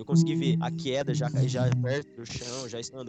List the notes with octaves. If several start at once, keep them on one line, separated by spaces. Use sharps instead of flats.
E3
D3
C3
B2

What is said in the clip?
Eu consegui ver a queda já, já perto do chão, já estando.